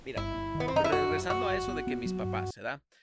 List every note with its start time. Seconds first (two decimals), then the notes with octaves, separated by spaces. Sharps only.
0.16 G1 E4
0.36 G1
0.55 D#3
0.60 B3
0.68 C4
0.73 F#2 D#4
0.84 E4
0.92 F#2 F#4
1.10 F#2
1.29 F#2 F#4
1.49 G1
1.68 B3
1.87 B3
2.06 F#3
2.24 G2